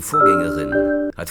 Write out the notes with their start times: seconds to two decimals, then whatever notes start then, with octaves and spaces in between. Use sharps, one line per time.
0.14 E6
0.20 D4 G4 D5 F6
0.72 D4 G4 D5 G6